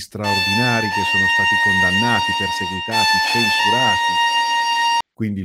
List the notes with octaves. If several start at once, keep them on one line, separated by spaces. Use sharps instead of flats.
A5
A#5
A5
A5
A#5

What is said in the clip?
straordinari che sono stati condannati, perseguitati, censurati. Quindi